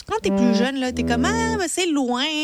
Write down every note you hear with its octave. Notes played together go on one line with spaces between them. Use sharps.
G3
E2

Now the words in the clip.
Quand t'es plus jeune, là, t'es comme, ah, ben, c'est loin,